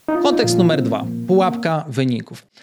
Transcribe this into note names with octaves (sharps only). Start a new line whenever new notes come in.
D#4
F4
D#4
A#2 F3 F4
C4
A#2 F3 A#3
A#3
C4
A#3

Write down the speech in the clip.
Kontekst numer dwa. Pułapka wyników.